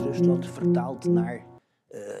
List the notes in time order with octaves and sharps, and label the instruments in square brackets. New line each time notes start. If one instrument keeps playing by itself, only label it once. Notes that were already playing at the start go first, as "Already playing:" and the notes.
Already playing: [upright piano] B2 F#3 C#4 F4
[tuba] F3
F3
F3